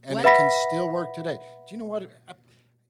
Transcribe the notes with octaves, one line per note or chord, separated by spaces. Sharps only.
B4 E5 F#5 B5 A#6 B6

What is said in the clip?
And What- it can still work today. Do you know what? I-